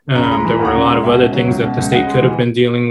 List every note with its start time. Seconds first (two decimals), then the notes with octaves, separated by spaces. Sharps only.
0.15 C#3 A#5
0.24 B5
0.31 G#3 A#5
0.41 B5
0.45 E3 A#5
0.57 D#2 B5
0.65 F#5 A#5
0.75 C#3
0.89 G#3
1.03 B2 E5 G#5
1.18 C#2
1.33 F#3
1.48 C#2
1.62 B2
1.78 C#2
1.92 C#3 D#5 F#5
2.07 G#3
2.22 E3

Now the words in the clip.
Um, there were a lot of other things that the state could have been dealing